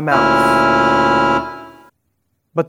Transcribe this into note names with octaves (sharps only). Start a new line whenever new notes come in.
D2 A#2 C#4 E4 F6